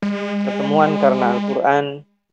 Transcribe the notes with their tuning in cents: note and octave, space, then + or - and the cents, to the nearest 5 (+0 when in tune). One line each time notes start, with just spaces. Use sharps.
G#3 -40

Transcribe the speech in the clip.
Pertemuan karena Al-Qur'an